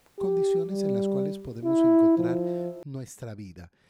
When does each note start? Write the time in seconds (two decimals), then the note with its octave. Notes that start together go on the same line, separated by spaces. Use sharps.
0.18 G4
0.67 G3
1.65 E4
2.18 F3